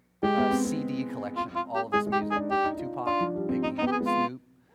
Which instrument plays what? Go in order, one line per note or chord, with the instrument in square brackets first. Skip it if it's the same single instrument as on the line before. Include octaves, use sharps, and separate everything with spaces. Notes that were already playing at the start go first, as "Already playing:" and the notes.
[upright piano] G#3 [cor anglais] G4
[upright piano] B3
C4
C4
[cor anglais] F4
F4
G4
[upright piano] G#3 [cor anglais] G#4
[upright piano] G#3
[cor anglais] G4
[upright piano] D#4
[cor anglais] G#4
[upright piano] D4
[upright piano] D4 [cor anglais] G4
[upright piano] D#4
D#4
F4
[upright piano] D4 [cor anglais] F4
[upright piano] F3
G3
C4
[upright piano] C4 [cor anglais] D#4
[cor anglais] D#4
[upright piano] B3 [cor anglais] G4
[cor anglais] G#4
[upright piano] G#3
[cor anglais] F4